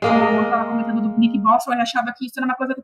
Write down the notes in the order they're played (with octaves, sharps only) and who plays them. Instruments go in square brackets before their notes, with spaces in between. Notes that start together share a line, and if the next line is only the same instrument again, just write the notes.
[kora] G#3 A#3 D#5